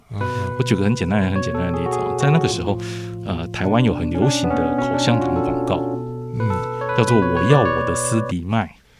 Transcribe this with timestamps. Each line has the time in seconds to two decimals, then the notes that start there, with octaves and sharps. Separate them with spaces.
0.21 B2 B4
1.35 B2 C#5
1.55 A4
1.74 G#4
1.86 F#4
1.93 G#4
2.21 F#4
2.50 A2 F3 F4
3.64 B2 D4
4.15 C#4
4.22 D4
4.44 B3
4.50 C#4
4.78 B2 C#4
4.94 D4
5.07 F4
5.21 F#4
5.36 A4
5.93 B2
6.40 B4
6.50 A4
6.81 C#5
6.89 B4
7.08 B2 B4
7.22 C#5
7.36 C#5
7.50 D5
7.65 C#5